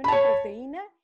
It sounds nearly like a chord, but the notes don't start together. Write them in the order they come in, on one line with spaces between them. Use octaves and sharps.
B5 A5 C#5